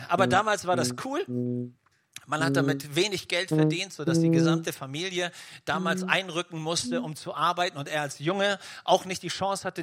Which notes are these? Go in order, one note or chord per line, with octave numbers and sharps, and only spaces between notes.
B2
B2
B2
C#3
D#3
E3
F#3
B3